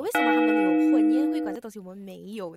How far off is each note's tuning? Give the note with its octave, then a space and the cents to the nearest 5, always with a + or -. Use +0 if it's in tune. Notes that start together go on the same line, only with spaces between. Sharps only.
D#4 +0 B4 -20 F5 +0